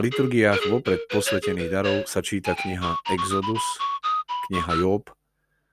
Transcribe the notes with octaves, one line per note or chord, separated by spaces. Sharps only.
G#4
A#4
G#4
A#4
B4
C#5
G#4
B4
C#5
G#5
G5
C#6
A#5
C#6
D#6
B5
B5
C#6
D#6
B5
C#6
E6